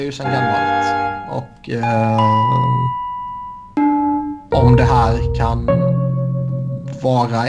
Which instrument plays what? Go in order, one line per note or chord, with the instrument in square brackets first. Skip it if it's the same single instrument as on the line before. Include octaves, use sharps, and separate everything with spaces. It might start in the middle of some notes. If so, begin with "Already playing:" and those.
[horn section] G2 A#3 F5 G#5
[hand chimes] G#5
B5
D4
[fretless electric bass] F1 B1 E2 [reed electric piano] A#4
[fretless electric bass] C3 F3 C#4 [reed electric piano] C#5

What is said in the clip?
ju sedan gammalt. Och uh, om det här kan vara